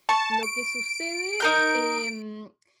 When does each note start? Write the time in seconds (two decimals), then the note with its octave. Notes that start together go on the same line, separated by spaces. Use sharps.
0.09 A5 C#6
0.43 D7
1.40 D#4 A#4 G6